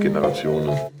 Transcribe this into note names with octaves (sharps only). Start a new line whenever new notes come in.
F4 B4 C5 F5
B4 D#5
B1 A4 C5 E5 G#5